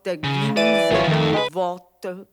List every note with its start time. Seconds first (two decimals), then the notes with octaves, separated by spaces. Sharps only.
0.24 C#3
0.57 E3 D5 E6 A6 D#7
0.91 G#1 F3 F#3 F4 C#5
1.07 F2 D#3 A3
1.34 G#3 G4 B4